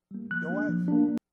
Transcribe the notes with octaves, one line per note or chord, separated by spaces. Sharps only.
G3 A#3
F3 F#6
A#3 D4
F3
A#3 D4